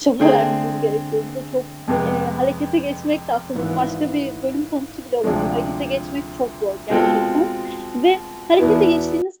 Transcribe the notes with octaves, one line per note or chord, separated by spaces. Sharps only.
D3 A3 C4 G#4
F2 C3 G#3 B3
G#1 G#2 E3 B3
D2 C3 F3 G#3 D4
B2 G#3 C4 F4 A4
E2 B2 B3 E4